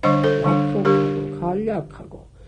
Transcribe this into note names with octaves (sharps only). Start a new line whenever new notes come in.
D3 G3 D4 C5 D#5
A4 C5
D3 G3 D4
D3 G3 D4 G4 A#4